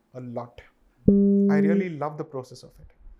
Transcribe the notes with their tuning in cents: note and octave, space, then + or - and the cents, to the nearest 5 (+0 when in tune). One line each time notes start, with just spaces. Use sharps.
G3 +30